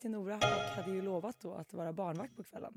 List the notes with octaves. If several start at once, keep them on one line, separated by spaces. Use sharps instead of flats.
G#4 D#5 F5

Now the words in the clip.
till Nora och hade ju lovat då att vara barnvakt på kvällen